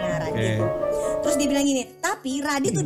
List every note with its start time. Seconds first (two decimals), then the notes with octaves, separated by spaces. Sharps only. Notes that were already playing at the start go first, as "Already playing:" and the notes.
Already playing: C#5 D#5
0.10 C#4
0.27 A4
0.43 C#5
0.59 F4 C#5 D#5
0.76 D4
0.81 D5
0.92 A4
1.03 C#5 D#5
1.08 D4
1.25 F4 D5 E5
1.42 D4